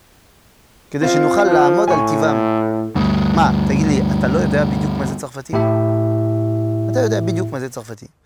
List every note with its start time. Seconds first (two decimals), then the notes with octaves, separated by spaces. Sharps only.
1.02 C4 F4
1.47 F3
1.88 A2 G#5 C#6
2.95 D2 G2
5.53 A2 E4 G4 E5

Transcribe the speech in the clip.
כדי שנוכל לעמוד על טיבם. מה, תגיד לי, אתה לא יודע בדיוק מה זה צרפתי? אתה יודע בדיוק מה זה צרפתי.